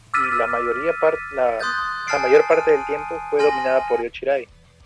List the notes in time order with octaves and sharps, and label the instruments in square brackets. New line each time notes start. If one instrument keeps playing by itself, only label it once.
[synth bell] D6 E6 F6 A6 B6 D#7
[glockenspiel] C6 D#6 F#6 G6 A6
G#5 A5 F6 A6 C7 D7
D#7
G#5 C6 F6 A#6 D#7 F#7